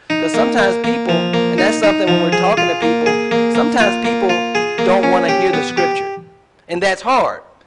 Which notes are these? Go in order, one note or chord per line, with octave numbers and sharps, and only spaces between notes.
D#4
A#3
A#3
A#3
F3
A#3
D#4
D#4
F3
G#4
F4
A#3
G#4
A#3
A#3
F4
A#3
F4
G#4
A#3
C#4
G4
B3
G4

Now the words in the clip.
Because sometimes people, and that's something when we're talking to people, Sometimes people don't want to hear the scripture, and that's hard.